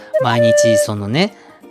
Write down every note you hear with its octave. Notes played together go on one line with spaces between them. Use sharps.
D#5
C5
F#5
B5
D5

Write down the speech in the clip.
毎日そのね、